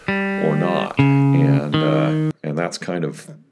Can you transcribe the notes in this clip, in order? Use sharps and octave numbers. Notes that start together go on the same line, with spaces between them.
G3
C#3
D#3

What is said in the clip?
or not, and uh, and that's kind of